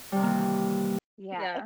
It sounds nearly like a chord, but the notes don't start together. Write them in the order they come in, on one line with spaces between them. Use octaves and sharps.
G3 C3 D#3 A#3 E3